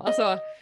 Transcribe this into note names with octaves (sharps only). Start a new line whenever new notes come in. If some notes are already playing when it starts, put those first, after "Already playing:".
D#5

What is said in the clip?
Altså,